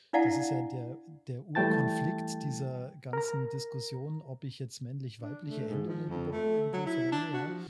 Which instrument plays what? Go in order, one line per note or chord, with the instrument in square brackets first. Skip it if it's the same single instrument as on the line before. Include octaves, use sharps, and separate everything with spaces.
[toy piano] D4 E4 D5 F5 F#5 A5
[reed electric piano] E3 G3 A3 G5 A5 A6
A#4 A#5
[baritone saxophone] D4
A3
G#2
F3
F2
A3
F#3
E4
D4
F#4
F3